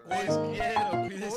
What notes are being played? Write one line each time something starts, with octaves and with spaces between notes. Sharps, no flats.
F#5
G#2 D#3 A#3 D#4 D#5
F5
G#5
A#2 F5